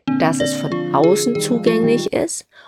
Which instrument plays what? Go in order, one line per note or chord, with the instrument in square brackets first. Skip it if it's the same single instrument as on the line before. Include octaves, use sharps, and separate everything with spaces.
[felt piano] A#2 D3 [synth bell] C4
[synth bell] D5
[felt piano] D3 F3 [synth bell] F4
[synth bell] G#4
[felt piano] D#3 G3 [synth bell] G#4
[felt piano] F3 G#3
[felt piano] F3 G#3 [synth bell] F4
[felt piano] D#3 G3